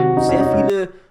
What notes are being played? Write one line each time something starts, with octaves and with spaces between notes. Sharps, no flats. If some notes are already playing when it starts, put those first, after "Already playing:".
Already playing: C3 D#3 F#3 F#4
D#4
C#4
D#4
C#4